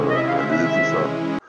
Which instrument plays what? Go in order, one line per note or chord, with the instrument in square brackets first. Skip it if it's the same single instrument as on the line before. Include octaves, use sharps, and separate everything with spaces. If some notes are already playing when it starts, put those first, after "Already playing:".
Already playing: [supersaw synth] C3 D#3 G#3 C#4 E4
[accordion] D#5
E5
F5
E5
E5
[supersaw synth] E3 G#3 C#4 E4 [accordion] E5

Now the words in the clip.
har ledelsen så